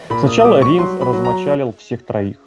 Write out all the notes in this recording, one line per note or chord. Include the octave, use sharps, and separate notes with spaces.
A#2 B5
D#6
D#6
G3 D6
C#6
F#3 C6
B5
F#3
A#5